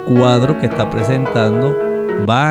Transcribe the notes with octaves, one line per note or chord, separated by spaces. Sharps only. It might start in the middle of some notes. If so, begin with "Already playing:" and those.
Already playing: D#3 F#4
C#4
A3
D#3 E3
D#3 E5
G#3 B4
E4
A3
F#3